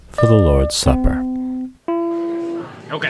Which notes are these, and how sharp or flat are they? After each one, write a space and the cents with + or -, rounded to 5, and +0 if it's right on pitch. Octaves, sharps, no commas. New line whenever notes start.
D5 +30
C4 -40
E4 +40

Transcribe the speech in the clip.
for the Lord's Supper. Okay.